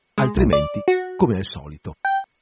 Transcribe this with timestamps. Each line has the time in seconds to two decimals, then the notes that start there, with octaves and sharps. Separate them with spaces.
0.18 G#3
0.37 B1
0.53 D5
0.88 F#4
2.05 G5